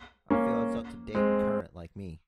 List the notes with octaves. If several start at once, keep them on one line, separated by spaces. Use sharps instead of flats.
A#3 C#4
G#3 C4